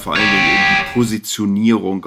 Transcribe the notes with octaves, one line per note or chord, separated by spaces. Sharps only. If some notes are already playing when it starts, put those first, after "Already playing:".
G4 C#5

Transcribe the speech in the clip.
vor allen Dingen eben die Positionierung